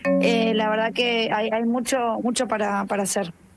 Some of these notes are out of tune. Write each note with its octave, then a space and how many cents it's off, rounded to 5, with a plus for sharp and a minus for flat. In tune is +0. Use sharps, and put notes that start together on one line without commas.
F#3 +0 C#4 -40 C#5 +20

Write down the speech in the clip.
la verdad que hay, hay mucho, mucho para, para hacer.